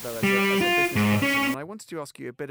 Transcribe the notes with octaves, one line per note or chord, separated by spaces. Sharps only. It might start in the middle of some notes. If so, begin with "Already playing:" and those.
G3
F4
G#2
C#4